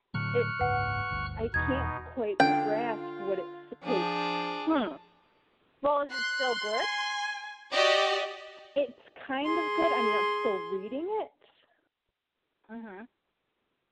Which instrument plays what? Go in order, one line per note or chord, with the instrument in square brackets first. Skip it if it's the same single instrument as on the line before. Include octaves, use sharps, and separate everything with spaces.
[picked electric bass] A2 D3 F#3 [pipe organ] C#6 F6 F#6
[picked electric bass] F#1 C#2 G#2 [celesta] B4 F#5
[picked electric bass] G1 D2
[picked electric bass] D#1 E2 [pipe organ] B2 D#4 [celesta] G#6
[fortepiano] D3 [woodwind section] F4 [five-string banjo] G5
[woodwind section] F3 [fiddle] D4 G#4
[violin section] C6 [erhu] F#6
[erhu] G#5
[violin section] F#4 G4 D5 [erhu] D#5
[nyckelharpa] G#4 C6